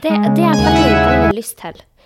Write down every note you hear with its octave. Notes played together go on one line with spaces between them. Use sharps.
G#3
C#3
C#3
G#5
D#2
F#5
D#2 E4 E5
C#3
G#3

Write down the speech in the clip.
Det, det jeg veldig, veldig lyst til,